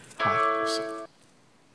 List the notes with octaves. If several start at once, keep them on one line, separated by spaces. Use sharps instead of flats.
A3 E4 C#5 D6